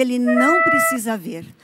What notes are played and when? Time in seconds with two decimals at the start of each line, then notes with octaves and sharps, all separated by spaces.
0.27 D#5
0.36 E5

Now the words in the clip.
ele não precisa ver.